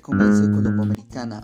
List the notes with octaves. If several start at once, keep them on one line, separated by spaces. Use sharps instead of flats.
G2
G#2
G#2